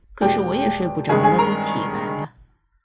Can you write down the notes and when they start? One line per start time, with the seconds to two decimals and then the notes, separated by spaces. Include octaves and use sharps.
0.21 E2 B2 G#3 G4 G5
1.09 G2 D#3 G#3 G#4 G#5
1.23 G#4 G#5
1.38 A#4 A#5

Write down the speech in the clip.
可是我也睡不着了，就起来了。